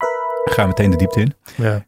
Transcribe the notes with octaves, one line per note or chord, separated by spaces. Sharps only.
A#4 B4 E5 B5